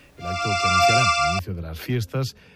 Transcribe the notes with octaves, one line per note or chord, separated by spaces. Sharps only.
F5 D6 E7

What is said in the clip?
el acto que anunciará el inicio de las fiestas